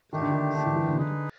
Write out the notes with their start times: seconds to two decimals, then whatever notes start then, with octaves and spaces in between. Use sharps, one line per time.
0.13 D#3 A3 D4 G4
0.22 D3
0.32 D#3
0.55 D3
0.66 E3
0.76 E3
0.87 D3
0.97 D#4 G#4 B4